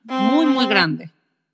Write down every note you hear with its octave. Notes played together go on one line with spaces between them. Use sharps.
C4
C4